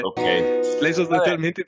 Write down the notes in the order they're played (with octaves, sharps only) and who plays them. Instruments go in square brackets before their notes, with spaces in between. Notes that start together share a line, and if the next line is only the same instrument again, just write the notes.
[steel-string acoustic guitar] F3 B3 D#4 F#4